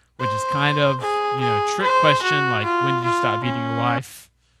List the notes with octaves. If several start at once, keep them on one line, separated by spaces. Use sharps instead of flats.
C5
G#4
G#4
C5
F#4
F4
F4
C#4